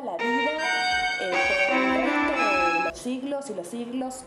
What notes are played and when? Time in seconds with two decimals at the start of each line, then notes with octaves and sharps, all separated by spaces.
0.19 A#4
0.59 F#5 G6
1.32 C#5 G5
1.71 C4 E4
2.02 D4 E4
2.36 G#5 E6